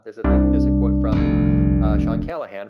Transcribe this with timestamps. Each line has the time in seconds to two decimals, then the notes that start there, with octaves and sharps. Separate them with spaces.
0.24 C2 D4
1.12 F1 D2